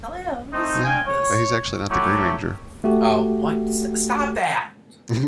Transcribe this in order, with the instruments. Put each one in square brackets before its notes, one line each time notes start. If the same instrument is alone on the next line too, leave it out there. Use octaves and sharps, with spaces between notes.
[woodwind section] A3 C4 D#4
F5 G5 G#5
C#5
F#3 A3 E4 G4
[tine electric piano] A3 F#4 G4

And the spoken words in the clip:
No, yeah, I'm just Yeah. this. He's actually not the Green Ranger. Oh, what? Stop that!